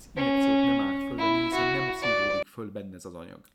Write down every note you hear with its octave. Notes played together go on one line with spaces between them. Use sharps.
C#4
E4
F#4
D5